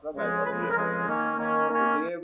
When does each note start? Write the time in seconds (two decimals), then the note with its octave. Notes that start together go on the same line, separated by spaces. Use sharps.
0.14 F2 C#3 F3 G#3
0.36 C#5
0.45 F2 C#3 F3 G#3 B4
0.61 B4
0.71 A#4
0.76 F2 C#3 F3 G#3 B4
1.07 D#3 A#3 C#4
1.37 D#3 A#3 C#4
1.68 D#3 A#3 C#4